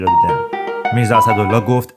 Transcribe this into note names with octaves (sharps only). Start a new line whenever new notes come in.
A#5
A#4
G4
A#4
F#5
B5
F#5
C5